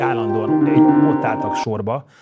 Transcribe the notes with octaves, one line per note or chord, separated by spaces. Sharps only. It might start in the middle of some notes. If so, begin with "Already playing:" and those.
Already playing: F4 A#4 D#5
G4
G4
D#3 G4
D3
A#4
D#3
D3 C4
G4
D5
D#4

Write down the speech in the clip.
állandóan egy, ott álltak sorba,